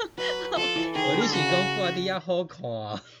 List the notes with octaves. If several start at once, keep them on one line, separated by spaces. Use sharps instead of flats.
F#3 B4
F3 A4
E3
D#3 G#4
D3
C#3 F#4